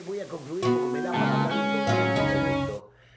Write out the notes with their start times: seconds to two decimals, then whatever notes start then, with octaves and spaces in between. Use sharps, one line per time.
0.63 B3 F#4
0.95 G6
1.14 A#2 C#3 G#3 A5
1.51 G#3 C#4
1.87 A2 F#3 F4
2.16 F#1 C#2 C3 D#4 B5